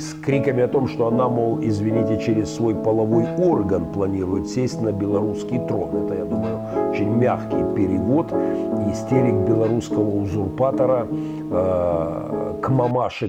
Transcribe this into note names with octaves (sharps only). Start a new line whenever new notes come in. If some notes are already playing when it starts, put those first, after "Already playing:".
Already playing: D#3
A3 C#4
D#3
A3 C#4
D#3
A3 C#4
D#3
A3 C#4
E3
G#3 D#4 G#4
E3
G#3 D#4 G#4
E3
G#3 D#4 G#4
E3
G#3 D#4 G#4
A2
F#3 C#4 E4 G#4
A2
F#3 C#4 E4 G#4
A2
F#3 C#4 E4 G#4
A2
F#3 C#4 E4 G#4
D#3
A3 D#4 G#4
D#3
A3 D#4 G#4
D#3
A3 D#4 G#4
D#3
A3 D#4 G#4
D#3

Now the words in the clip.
с криками о том, что она, мол, извините, через свой половой орган планирует сесть на белорусский трон. Это, я думаю, очень мягкий перевод истерик белорусского узурпатора э, к мамаше